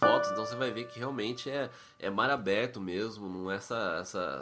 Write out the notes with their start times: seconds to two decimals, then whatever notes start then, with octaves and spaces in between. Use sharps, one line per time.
0.02 D5 D6 F#6